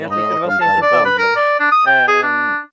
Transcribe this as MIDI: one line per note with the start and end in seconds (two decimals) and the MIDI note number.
0.11 0.41 75
0.49 0.59 77
0.61 0.80 81
0.82 1.04 74
1.05 1.18 71
1.18 1.32 70
1.36 1.59 74
1.59 1.69 62
1.72 1.86 87
1.86 2.05 79
2.07 2.19 68
2.23 2.59 62